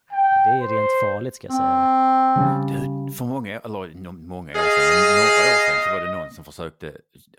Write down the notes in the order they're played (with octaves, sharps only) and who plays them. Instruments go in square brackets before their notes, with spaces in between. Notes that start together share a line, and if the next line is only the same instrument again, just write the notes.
[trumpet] G5
C5
[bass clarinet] C4
[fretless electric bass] C#3 G3
[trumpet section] G3 F5 [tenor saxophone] G#4 [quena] D#5